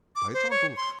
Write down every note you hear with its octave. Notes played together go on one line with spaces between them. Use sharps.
D6
C5
C#5
C6